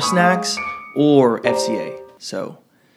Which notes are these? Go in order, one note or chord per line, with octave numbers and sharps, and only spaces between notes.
B5 C#6 D#6
G#3 G#4 F5
D6 C#7 D7
G4 C5 D5 A#5